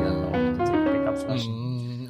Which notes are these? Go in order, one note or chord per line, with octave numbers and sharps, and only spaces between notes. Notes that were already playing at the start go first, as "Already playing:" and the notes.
Already playing: D#2 D#3 F#3 C#4
B3
F4
D#4
C#4